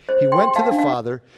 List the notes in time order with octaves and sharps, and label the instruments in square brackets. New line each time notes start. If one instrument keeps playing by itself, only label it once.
[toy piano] C5
G5 C6
G4
F5 A5
D4
F5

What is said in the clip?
he went to the Father